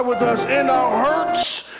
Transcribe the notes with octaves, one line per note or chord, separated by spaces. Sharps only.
F5
C3 F3 G4 G5
G4 G5
F4 F5
D#4 D#5
G4 G5
F4 F5
B2 F4 F5